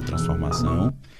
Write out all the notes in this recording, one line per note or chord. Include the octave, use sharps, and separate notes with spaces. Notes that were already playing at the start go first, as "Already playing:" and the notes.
Already playing: B2 D#3 F#6
E2 E6
E2
D#6
B2
C#6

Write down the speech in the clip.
transformação